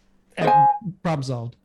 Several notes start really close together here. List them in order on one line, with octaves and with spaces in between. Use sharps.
D#5 C5 G#5